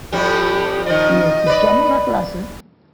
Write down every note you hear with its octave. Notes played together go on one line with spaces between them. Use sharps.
F2 A2 G3 G4
D#3 F3 D#5
B4 D5